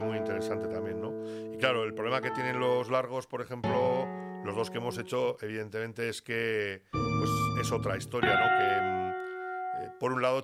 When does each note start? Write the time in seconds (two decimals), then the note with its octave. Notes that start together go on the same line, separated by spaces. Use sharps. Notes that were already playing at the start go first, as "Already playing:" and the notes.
0.01 A2
2.23 A4
3.64 F#3 G#4 A4
6.93 D1 D#3 A#3 D#4 D6
8.23 F#4 F5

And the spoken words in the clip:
muy interesante también, ¿no? Y claro, el problema que tienen los largos, por ejemplo, los dos que hemos hecho, evidentemente es que pues es otra historia, ¿no? Que... mm, eh, por un lado